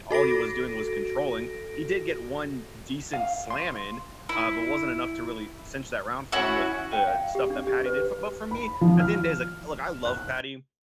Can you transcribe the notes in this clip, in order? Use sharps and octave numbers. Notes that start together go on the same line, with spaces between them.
F#4 A4 A#6 D7
F5
C6
E4
C#4 E4 F#4
G5
F5
G4
D4
G4
B4
B5
F3
F6
F#6